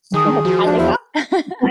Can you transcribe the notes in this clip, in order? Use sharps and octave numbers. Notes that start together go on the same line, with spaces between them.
D#3 G#4 C#5 A5 D#6
F3 F#4
D4
E2 E4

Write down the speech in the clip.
Mhm. Total lecker.